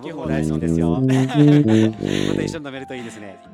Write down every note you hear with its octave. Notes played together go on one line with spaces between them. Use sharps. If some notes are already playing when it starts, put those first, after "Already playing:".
D#2
E2
C3
D3
A2
G1